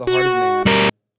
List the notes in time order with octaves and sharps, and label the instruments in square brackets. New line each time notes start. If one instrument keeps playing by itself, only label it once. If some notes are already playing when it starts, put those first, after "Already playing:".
[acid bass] F#4
[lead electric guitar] G3 A#4